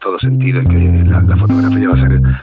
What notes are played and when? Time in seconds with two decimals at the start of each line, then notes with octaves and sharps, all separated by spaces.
0.23 C3
0.65 F2
1.07 G#2
1.49 C4
1.92 C2